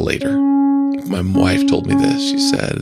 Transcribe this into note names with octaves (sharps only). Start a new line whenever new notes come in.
C#4
C#4
C#4